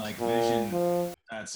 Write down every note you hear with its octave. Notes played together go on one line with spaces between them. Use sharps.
A#2
F3